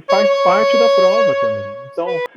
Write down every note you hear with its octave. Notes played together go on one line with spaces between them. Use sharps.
C#5
C#5
B4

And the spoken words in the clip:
faz parte da prova também. Então,